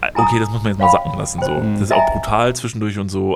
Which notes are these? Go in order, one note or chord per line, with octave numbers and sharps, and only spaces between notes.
E4 G#5 A#5 D#6
C#5 F5 G5 B5
C5 G5
D#5 E5 G5 G#5 A#5